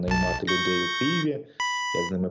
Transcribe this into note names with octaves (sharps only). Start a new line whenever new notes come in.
B1 A5
C#6 G6 A#6
B5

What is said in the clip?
наймати людей у Києві. Я з ними